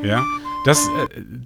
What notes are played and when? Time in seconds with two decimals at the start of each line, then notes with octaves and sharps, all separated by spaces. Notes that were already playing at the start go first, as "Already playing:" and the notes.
Already playing: D4
0.16 D6
0.45 C6
0.74 D4 C6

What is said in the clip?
Ja, das, äh,